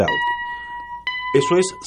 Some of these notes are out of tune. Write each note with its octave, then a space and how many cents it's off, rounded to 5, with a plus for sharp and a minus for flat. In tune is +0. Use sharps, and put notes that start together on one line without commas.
B5 -45
B5 +25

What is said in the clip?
out. Eso es